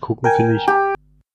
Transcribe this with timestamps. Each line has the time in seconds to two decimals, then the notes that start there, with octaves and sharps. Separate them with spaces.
0.24 A#4 G5 G#5
0.68 G4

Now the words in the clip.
gucken, finde ich.